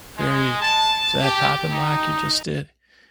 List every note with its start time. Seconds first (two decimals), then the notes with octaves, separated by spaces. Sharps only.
0.17 G#3
0.62 A5
1.22 G4
1.71 D#4